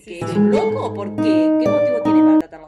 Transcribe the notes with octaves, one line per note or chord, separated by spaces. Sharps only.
E3
G#3
A4
G#2
D#4
D5
D#4